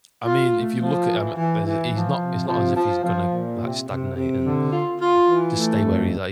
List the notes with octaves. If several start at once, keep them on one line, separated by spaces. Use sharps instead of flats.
F4
A3
F3
E3
E3
E3
F3
C3
F3
F3
F3
A#2
C3
C3
C3
D3
F4
F4
E3
A3
F2